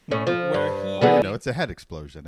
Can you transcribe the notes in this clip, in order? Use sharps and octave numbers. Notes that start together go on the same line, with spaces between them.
A2 C#4
F3
G2
D3 B3 G#4